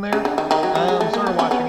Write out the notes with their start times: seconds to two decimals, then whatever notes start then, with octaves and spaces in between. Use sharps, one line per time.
0.13 C#3
0.25 D3
0.38 D#3
0.51 D#3
0.63 F#3
0.75 G3
0.88 G#3
1.01 A3
1.13 A#3
1.27 B3
1.39 B3 C#4
1.51 B3 C#4